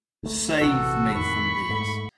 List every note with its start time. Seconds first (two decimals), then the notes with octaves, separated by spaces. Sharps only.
0.23 D2 A3
0.60 A#1 C3 E3 F#4 A4
1.15 F2 A2 D#3 B5 C#6
1.69 G#2 A3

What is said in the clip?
save me from this.